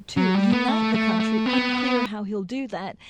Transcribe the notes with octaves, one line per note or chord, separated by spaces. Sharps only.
F#3
G3
B3
A3
A3
A3
B3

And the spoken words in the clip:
to unite the country. Unclear how he'll do that.